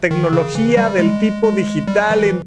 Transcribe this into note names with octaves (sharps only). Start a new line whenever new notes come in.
D#3
C#3
E3
G3
G#3
G#3
G3
E3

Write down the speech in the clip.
tecnología del tipo digital en